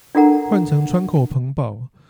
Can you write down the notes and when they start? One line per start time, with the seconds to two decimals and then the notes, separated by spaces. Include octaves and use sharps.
0.15 D4 E4 A4 A#4 F#5 A#5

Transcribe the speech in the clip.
换成川口朋保。